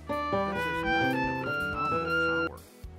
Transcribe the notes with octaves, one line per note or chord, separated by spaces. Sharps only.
D4 D5
G3
E3 B4
G5
C3
A5
D3 F6
E6
E3
F6